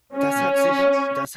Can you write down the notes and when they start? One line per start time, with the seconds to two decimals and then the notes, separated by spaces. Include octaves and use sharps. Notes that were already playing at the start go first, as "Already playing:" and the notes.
0.16 C#4